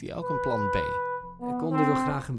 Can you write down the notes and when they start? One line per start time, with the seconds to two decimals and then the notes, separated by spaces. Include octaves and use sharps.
0.23 B4
1.41 B3
1.70 C4